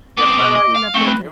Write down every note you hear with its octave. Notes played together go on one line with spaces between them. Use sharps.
B3 C4 D6
B2
D#5
F5
A3 C4 C#6
B4